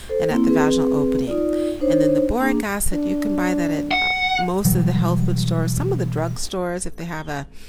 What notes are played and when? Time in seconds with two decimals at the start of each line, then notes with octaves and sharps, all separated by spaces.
0.09 A4 C5
0.30 A#3 C4 E4
0.46 C4 G#4 B4
1.27 D#4 F4 D5
1.80 D4 D#4 C5 C#5
2.39 A#3 D4 G#4
2.93 D4
3.91 F#5
4.65 B2 E3 F#3 G3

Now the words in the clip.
and at the vaginal opening. And then the boric acid, you can buy that at most of the health food stores, some of the drug stores, if they have a